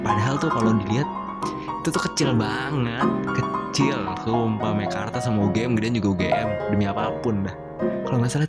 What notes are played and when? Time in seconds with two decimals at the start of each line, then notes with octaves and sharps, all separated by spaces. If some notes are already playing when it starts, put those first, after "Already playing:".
Already playing: C2 A#2
0.09 G#5 C6
0.36 D#6
0.42 F6
0.50 C6 D#6
0.62 C2 A#2 C#6 F6
0.90 G#5
1.03 A#5
1.15 C6
1.28 C#6
1.42 C#2 C3 D#3 C6 D#6
1.68 A#5 C#6
1.94 C#6 F6
2.21 C#2 C3 D#3
3.00 C2 C3 D#3 C6 D#6
3.27 C#6 F6
3.43 C#6
3.54 C6 D#6
3.80 C2 C3 D#3 A#5 C#6
4.07 F#5 A#5
4.29 F#5
4.33 F5 G#5
4.60 C#3 D#5 F#5
4.64 F2
4.83 F#5
4.86 C#5 F5
5.13 D#5 F#5
5.40 F2 C#3
6.19 D#2 C#3 D#5
6.32 F5
6.44 C5 D#5
6.60 G#4 C5
6.95 D#5
6.99 D#2 C#3 A#4 C#5
7.79 C2 A#2 C5 D#5
8.05 A#4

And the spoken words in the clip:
Padahal tuh kalau dilihat itu tuh kecil banget. Kecil. Sumpah Mekarta sama UGM gedean juga UGM demi apa pun dah. Kalau nggak salah